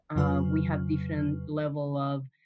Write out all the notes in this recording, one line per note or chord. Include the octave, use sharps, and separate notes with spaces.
F2 C#3 F#3 F4 B4 F6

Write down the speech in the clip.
Uh, we have different level of